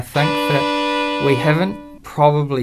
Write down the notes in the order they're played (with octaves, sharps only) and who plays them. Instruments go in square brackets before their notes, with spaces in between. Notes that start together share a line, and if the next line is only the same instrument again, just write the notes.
[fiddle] D4 B4